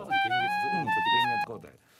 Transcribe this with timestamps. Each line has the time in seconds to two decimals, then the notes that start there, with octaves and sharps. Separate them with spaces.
0.10 G5
0.29 F#5
0.40 G5
0.48 G#5
0.86 A5
1.05 A#5
1.24 G#5